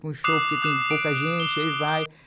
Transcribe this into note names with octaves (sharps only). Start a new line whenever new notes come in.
D6 D#6 F#6 C7 E7
D6 F#6 E7
D7
G7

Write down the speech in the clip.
com o show porque tem pouca gente, aí vai.